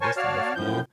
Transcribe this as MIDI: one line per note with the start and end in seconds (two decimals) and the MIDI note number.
0.01 0.11 70
0.01 0.11 72
0.01 0.11 73
0.01 0.11 80
0.01 0.11 81
0.01 0.11 85
0.17 0.53 66
0.17 0.53 73
0.17 0.53 74
0.17 0.53 77
0.17 0.53 81
0.17 0.53 89
0.55 0.80 42
0.55 0.80 45
0.55 0.80 53
0.55 0.80 91